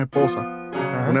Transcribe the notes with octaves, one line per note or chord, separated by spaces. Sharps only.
F3 B3 F4
C#3 F#3 C#4 G#4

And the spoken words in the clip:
esposas, Ajá. una